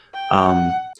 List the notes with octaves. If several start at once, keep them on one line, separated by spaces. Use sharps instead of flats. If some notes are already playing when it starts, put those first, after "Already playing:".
G5
F#5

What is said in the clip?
um,